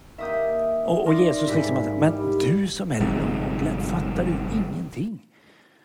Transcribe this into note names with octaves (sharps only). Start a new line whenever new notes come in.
D#3 A#3 E5 D#6 G6
D#4 F4 D5 C6
G#2 E4 G4 B6
G3
G1 F2 G#2 C3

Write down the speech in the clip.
Och, och Jesus liksom, att, men du som är laglärd, fattar du ingenting?